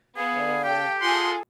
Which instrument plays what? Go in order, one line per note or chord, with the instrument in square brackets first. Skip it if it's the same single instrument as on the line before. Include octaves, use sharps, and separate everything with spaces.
[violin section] B3 [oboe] G#4 [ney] F5
[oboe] G4 [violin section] A4 G5
[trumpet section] G#3 F#5 C6 [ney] F4 [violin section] G#4 A4